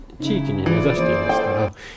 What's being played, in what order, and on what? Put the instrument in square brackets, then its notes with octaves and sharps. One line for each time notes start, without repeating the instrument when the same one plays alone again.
[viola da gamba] C#3 F#3 E4 [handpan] C#4 D#4
[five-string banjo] E3 [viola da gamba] E4 G#4 D5 [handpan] F4
[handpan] F3 A#3 C#4 [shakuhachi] C5
[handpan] A4 [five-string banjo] G5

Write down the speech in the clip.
地域に根ざしていますから